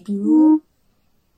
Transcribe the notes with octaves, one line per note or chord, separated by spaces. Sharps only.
D#4